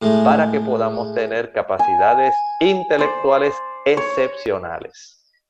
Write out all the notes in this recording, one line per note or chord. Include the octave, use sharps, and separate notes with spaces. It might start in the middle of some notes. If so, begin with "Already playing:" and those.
A2 G#3 A3
G#5
C5 D5
C#5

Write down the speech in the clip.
para que podamos tener capacidades intelectuales excepcionales.